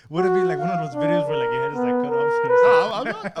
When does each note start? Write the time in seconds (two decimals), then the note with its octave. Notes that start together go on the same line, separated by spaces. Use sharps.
0.18 F#4
0.59 F5
0.94 D4
1.28 A#4
1.75 B3
2.09 A#4
2.49 B4